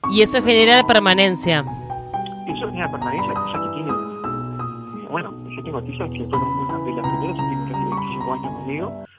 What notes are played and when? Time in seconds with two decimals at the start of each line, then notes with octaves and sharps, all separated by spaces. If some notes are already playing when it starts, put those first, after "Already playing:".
0.04 G#1 C#6
0.39 G#2
0.74 D#3 B5
1.08 G#1 A#5
1.43 B1 A#5
1.67 G#5
1.78 B2
1.90 G5
2.14 G3 G5
2.49 B1 G#5
2.84 G1 G#5
3.02 A#5
3.18 G2 B5
3.36 D#6
3.53 E3 E6
3.89 G#3 D#6
4.24 B1 E6
4.59 A#2 D#6
4.93 G#3
5.29 B1
5.64 E1
5.99 E2
6.33 C#3 B5
6.69 E3 B5
7.04 C#2 A#5
7.39 C#3 A#5
7.74 G3 A#5
7.92 C#6
7.97 B5
8.09 C#2
8.21 A#5
8.44 G1 G#5
8.78 G2 E5